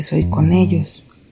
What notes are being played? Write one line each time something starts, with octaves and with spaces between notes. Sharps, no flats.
F2
G#2
F#2
G2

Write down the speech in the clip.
soy con ellos,